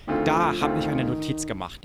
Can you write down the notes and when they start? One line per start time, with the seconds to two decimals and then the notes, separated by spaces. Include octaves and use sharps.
0.07 D2 D3 D#3 A3 C4 F4
0.34 F3
0.61 D2 D3 D#3 A3 C4 F4